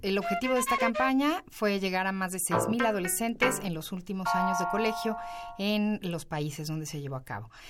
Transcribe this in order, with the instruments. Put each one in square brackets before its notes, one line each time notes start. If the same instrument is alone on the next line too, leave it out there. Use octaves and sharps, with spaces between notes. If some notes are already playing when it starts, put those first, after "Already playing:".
[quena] F5
C5
C6
C#6
C5
D#5
[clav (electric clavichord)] A#1 A2 C#3 E3 G3
C4
F#4
D3 G3 F#4 A4 D5
[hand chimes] F5 A5 A#5 C#6 F6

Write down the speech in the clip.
El objetivo de esta campaña fue llegar a más de 6.000 adolescentes en los últimos años de colegio en los países donde se llevó a cabo.